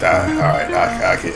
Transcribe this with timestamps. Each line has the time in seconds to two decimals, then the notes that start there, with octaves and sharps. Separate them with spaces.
0.12 F#2
0.27 D#4
0.41 D3
0.54 F5
0.69 F4
0.83 A#3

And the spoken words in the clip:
Doc. All right. I, I can.